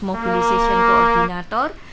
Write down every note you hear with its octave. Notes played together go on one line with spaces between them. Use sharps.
A#3